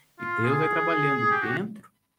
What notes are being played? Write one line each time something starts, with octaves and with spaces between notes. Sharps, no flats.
F4
G#4
G#4
G4
F#4